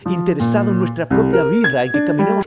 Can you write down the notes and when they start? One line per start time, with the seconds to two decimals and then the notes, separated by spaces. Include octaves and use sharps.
0.06 F3
0.40 A#2
1.10 C2
1.33 A#4
1.64 G#6
1.94 D4
2.19 G3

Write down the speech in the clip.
interesado en nuestra propia vida, en que caminemos